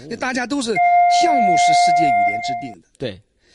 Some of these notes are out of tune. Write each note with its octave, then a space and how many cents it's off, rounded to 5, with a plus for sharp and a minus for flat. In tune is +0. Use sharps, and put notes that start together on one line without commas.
F5 +15